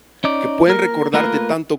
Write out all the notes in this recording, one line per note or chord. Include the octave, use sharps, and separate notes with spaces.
C#4 D#4 D5
A#3 A#4
A3 A#3 F4 A#4 B4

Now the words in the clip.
que pueden recordarte tanto